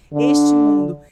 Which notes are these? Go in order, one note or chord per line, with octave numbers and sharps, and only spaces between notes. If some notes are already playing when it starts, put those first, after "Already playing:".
D3